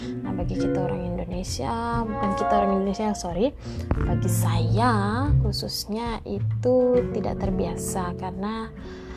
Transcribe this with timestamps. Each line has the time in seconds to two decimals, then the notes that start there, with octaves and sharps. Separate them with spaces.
0.01 B2
0.54 C#3 B4
0.98 A1
2.06 C#4
2.39 F5
4.07 A2
5.03 G2
5.25 C2
5.45 F4
6.34 A2
6.94 F1 C2 F#3